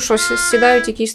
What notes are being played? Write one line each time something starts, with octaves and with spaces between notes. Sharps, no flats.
F4
E4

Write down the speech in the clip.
щось сідають якісь